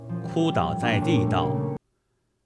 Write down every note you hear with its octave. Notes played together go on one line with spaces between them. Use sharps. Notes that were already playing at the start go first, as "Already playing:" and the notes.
Already playing: A#2 C#4 E4
F3
G3
G3
G3
A2
A#2 A#3 D4
A#2 A3 C#4
A#2
A3
G3
C#3 A#3
G3 A3